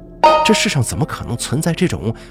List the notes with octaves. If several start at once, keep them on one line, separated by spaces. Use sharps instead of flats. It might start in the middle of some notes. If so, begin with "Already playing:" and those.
D#5 A#5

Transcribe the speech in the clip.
这世上怎么可能存在这种